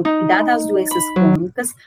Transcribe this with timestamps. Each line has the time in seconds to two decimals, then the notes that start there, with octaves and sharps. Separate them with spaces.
0.05 D#4
0.91 B5
1.16 F#3